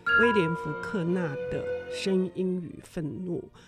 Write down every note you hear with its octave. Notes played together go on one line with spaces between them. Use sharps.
A#4 F6 G#6 F7
B5
B4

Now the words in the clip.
威廉·福克纳的《声音与愤怒》。